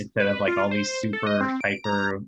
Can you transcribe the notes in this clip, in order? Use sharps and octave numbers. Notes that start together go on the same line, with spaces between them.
B4
F4
C5
A4
D#5
C4
D7
A#5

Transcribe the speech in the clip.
Instead of like all these super hyper